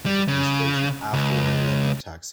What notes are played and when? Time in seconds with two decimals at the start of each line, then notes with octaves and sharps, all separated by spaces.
0.06 G3
0.28 C#3
1.13 C#2